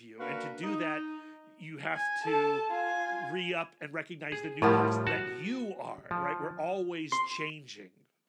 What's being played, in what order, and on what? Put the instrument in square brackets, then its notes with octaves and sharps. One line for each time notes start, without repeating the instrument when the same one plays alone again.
[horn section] A#3 D4 F#4 A#4 B4
D#4
[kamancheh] G#5
A4 A5
F4 G#5
[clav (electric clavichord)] G#4
[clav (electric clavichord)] A2 F3 G3 [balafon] E4 A#4 F#5
[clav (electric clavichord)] F#4 A5
F3
[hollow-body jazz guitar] C6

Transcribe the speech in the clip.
you. And to do that, you have to re up and recognize the new person that you are, right? We're always changing.